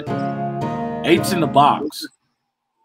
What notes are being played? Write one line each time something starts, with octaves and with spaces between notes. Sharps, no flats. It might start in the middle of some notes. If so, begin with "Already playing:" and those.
C#3 F3 G#3
D#2 D#3 G#3 D#4
D#2 C#3 G#3 D#4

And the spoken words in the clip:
Uh, Eight's in the box.